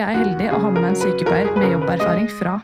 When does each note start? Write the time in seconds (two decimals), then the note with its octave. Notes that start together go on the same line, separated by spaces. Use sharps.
0.14 D#2 F#4
0.51 C#3 G#4
0.76 A#4
0.88 F#3
1.01 B4
1.26 F#1 A#4
1.45 G#4
1.56 B4
1.63 C#3 A#4
1.82 B4
2.00 G#3 D#5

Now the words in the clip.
jeg er heldig å ha med meg en sykepleier med jobberfaring fra